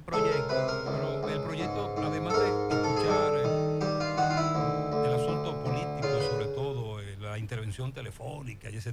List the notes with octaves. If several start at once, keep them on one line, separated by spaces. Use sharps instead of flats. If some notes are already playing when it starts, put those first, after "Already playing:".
C#2 A4
A#4
C3 B4
A#4
C#2
C#2
G#2
G#2
A4
G#2 A#4
G#2 A#4
A4
G#4
G2 A4
D#3
G2 G4
F4
D#3 F#4
F4
E4
D2
D2
D2
D2
C#3 F4
B4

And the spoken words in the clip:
proyecto... Pero el proyecto, además de escuchar eh, el asunto político, sobre todo eh, la intervención telefónica y ese